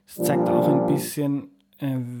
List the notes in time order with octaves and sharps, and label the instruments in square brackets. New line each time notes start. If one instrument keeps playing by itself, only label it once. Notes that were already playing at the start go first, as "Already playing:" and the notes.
[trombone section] A#2 F3 G3 D4